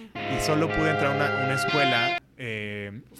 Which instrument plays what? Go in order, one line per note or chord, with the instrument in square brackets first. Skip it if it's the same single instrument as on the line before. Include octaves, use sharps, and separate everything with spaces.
[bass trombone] G#2 [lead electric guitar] D#4 F4
[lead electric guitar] G4 [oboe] F5
[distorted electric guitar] F4